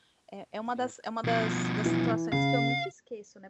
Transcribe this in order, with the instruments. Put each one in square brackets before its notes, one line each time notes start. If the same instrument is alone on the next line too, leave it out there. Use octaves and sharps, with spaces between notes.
[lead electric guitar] B2 F3
[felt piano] E3
[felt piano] C#3 [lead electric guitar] F5